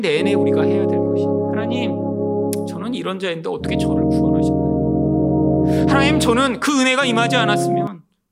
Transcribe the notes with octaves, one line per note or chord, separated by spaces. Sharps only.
G#2 F3 G#3 C#4 G#4
D#2 C#3 F#3 A#3 D#4
C#3 F3 C4 F4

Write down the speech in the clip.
내내 우리가 해야 될 것이 하나님, 저는 이런 자인데 어떻게 저를 구원하셨나요? 하나님, 저는 그 은혜가 임하지 않았으면